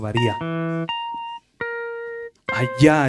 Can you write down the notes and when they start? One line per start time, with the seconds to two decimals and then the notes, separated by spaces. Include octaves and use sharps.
0.17 A#5
0.41 E3
0.89 A#5
1.61 A#4
2.49 C5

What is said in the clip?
varía. Allá